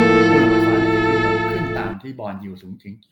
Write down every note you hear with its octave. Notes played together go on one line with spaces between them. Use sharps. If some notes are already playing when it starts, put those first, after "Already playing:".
Already playing: A2 F3 A#3 A4
A4